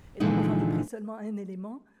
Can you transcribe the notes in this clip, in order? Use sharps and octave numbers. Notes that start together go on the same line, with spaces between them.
A#2 D3 E3 F3 G#3 D#4